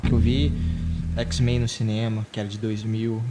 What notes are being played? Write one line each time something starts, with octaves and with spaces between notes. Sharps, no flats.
D#1 E2